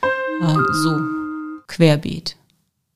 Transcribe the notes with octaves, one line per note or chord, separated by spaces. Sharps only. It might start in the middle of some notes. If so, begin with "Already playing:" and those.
C5
D#4
G4 D#6 F6
D#4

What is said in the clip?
äh, so querbeet.